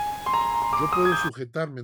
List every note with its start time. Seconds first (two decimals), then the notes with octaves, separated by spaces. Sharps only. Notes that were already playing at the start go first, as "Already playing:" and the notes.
Already playing: G#5
0.26 C6
0.34 A#5
0.62 C6
0.73 D6
0.93 D#6
1.05 G#6
1.12 G6